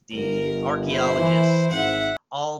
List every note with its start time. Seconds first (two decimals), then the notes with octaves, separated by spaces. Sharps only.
0.13 G1 A#4
0.87 E4 C5
1.19 E3
1.71 G#1 E5 F#5